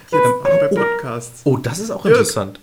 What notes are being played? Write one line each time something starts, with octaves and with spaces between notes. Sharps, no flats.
B4
C#5
A#4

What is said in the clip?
Jetzt ähm, auch bei oh, Podcasts. Oh, das ist auch Dirk, interessant.